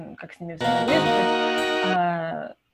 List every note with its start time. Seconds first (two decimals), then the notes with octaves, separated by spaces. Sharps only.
0.61 B2 A#3 F#4 A#4
0.88 G#2 D#3 C4 D#4 F#4 A#4
1.06 A#3
1.58 G5